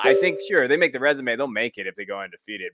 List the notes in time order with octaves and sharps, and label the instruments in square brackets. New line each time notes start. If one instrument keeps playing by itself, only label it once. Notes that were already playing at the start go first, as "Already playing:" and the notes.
[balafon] G4 B4 C#5 D5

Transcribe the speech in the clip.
I think sure they make the resume, they'll make it if they go undefeated.